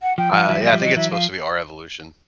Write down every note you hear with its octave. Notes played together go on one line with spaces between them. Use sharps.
F#5
F3 G5
F3 F#5
D#5
E3 F#3 E5
F3 G3
E5
F3 G3
E3 F#3 D#5
E3 F#3 E5
F3 F5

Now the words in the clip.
Uh, yeah, I think it's supposed to be Our Evolution.